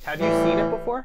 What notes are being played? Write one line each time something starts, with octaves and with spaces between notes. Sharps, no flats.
A2 E3 G3